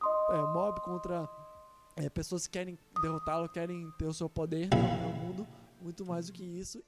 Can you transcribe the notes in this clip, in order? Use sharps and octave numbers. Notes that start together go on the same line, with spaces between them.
D#5 C6 D#6
D#6
A#1 C#3 E4